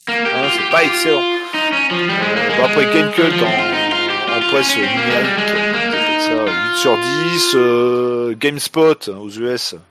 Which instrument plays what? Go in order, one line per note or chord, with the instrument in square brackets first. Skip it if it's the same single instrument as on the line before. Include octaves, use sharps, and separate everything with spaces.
[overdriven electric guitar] A#3
G4
F4
G4
G4
F4
D#4
C#4
F3
G3
G#3
A#3
G#3
G#3
F3
F3
C4
F4
D#4
F4
G4
F4
F4
C#4
C#4
C4
A#3
G#3
G3
G#3
G#3
A#3
D#4
F4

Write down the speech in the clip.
Hein, c'est pas excellent. Euh, bon après Gamecult en, en presse numérique, comme ils appellent ça, 8 sur 10. euh, GameSpot aux US,